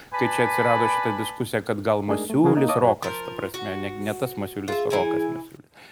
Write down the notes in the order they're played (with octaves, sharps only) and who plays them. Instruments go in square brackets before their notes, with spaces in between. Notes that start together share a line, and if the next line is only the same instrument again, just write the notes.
[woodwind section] B4 D5 G#5 A5 B5
[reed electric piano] G#3 A3 D4 D#4 G#4 A#4
A3
C#3 F#3 F#4 G#4 A#4
A#3 D#4
C#5 D#5 F5 A5 D6 D#6
F#2 F#4 C#5
[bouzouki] F3 A#4
F#4
[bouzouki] F4 E5 [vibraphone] G#4
[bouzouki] E3 E4 G#5